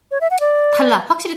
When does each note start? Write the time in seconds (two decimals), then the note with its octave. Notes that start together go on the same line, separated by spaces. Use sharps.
0.11 C#5
0.21 E5
0.31 F#5
0.40 D5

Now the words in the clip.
달라 확실히